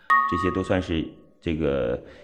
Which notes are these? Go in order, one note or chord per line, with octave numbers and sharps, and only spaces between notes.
C#6 D#6 A#6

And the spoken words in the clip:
这些都算是这个